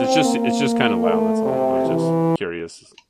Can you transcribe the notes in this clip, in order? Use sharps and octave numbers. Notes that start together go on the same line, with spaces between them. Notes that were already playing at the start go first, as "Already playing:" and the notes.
Already playing: C4
A#3
A3
C3
E3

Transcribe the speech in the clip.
It's just it's just kind of loud. That's all. I was just curious